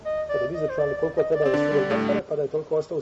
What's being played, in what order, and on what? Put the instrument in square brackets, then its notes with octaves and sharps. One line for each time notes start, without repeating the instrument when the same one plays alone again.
[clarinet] D#5
D5
D#5
C5
D5
D5
D#5
D5
[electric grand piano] C4
D3 D4
G3
A2 A3